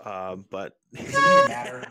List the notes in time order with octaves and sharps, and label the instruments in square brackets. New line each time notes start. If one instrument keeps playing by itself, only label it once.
[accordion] C#5